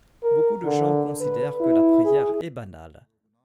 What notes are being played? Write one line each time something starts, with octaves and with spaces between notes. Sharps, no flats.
A#4
D3
B4
E4
G#4